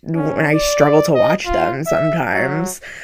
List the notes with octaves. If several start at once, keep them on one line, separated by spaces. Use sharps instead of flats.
C#4
D5
D#5
F4
E5
F#3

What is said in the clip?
when I struggle to watch them sometimes.